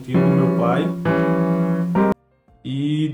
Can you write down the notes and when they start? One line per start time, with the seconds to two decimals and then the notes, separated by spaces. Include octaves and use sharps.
0.14 E3 F3 G3 C#4
1.05 E3 G3 C#4
1.95 G3 G#3 C4 G4 A#4